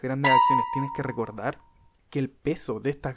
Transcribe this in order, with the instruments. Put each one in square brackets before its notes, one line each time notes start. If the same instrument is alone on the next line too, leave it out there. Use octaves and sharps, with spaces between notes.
[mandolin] A#5 B5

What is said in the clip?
grandes acciones. Tienes que recordar que el peso de estas